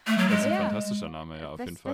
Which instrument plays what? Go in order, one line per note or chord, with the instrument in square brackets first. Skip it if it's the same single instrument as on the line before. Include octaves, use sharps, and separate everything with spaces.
[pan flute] A3
F#3
G#3